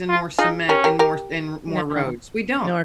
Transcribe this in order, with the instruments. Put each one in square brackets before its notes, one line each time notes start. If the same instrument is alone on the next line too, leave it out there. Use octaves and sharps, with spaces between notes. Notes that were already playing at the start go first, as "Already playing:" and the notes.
[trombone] F4
[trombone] D#4 [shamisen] F4 G#4
[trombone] C#4 [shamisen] G4 A#4
[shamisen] G4 A#4
G4 A#4